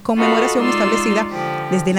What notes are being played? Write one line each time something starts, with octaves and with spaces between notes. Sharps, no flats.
F4 F#4 A4 D#5 F5 B5
G#3 D#4 F4 D5 C6 E6
D3 F3 G4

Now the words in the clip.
conmemoración establecida desde el